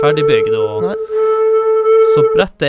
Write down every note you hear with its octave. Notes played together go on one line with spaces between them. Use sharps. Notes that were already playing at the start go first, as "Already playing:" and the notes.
Already playing: A4
A4